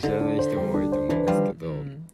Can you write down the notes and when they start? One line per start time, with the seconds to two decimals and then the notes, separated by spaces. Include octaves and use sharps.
0.03 D3 A4
0.21 D4
0.39 C5
0.57 G3
0.74 D4
0.92 C5
1.09 E3 D4
1.27 F3 G3